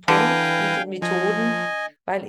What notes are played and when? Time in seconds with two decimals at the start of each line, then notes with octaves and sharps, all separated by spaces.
0.08 D3 E3 B4 F5 G5 G#5 A#6
1.02 F3 D#5 G#5